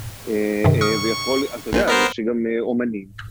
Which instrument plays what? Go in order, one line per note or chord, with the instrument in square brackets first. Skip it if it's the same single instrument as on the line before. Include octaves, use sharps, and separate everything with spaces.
[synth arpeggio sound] G2 C3 D#3
[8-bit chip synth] C#6 [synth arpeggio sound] D#6 F6
[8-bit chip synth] A#1 A#2
B3 A#4 C5